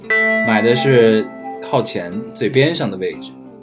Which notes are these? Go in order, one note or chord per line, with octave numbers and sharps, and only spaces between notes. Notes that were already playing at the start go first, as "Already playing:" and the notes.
A3 E5 B6